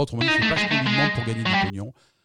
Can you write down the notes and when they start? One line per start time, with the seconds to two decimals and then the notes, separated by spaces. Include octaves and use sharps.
0.22 E4
0.28 D#4
0.42 A3
0.57 G#3
0.72 A3
0.87 G#3
1.46 F#3
1.53 G3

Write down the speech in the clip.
Autrement dit, il fait pas ce qu'on lui demande pour gagner du pognon.